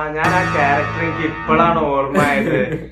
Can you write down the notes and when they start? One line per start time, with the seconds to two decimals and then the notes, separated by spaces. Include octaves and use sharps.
0.24 E2 A2
1.45 D2 D#3 A#3